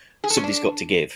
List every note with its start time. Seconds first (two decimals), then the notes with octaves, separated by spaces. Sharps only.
0.24 G#4
0.30 A4
0.37 C#4
0.44 D4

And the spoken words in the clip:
something's got to give.